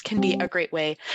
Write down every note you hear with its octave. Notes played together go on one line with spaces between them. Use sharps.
G3 C4 G4